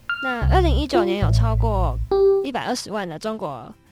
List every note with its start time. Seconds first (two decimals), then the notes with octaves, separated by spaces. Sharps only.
0.09 F6
0.42 C2
0.95 F4
1.22 A1
2.12 G4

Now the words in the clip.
那二零一九年有超过一百二十万的中国。